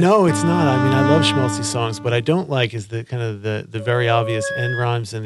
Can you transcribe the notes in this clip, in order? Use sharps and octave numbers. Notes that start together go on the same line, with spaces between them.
G#2 D4
C#5
G#6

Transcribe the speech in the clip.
No, it's not. I mean, I love schmaltzy songs. but I don't like is the kind of the the very obvious end rhymes and